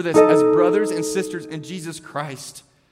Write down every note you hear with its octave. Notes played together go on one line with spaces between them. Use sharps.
D#4 A4 D#5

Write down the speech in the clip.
this as brothers and sisters in Jesus Christ,